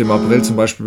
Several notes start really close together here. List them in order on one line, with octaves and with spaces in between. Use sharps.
G#3 A2 F#3